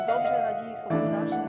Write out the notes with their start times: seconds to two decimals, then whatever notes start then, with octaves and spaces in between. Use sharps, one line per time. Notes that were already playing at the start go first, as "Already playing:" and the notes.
Already playing: E5 F#5
0.08 D#5 F5
0.25 D#5 F5
0.90 E3 A3 D4 D5 E5
1.32 F#5